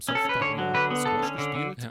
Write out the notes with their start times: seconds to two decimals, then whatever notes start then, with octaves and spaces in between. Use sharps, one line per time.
0.09 C#4
0.15 A4
0.25 C#4 B4
0.41 D3 C#5
0.58 F#3
0.74 D3 B4
0.90 B3
1.05 D3 A4
1.23 C#4
1.38 D3
1.55 D3